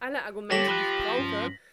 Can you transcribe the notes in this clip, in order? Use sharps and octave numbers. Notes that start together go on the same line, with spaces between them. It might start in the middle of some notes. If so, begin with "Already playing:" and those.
D3 G3 G4 A4 C#5 A#6 B6 F#7
F3 B5 F#6
G2 C#4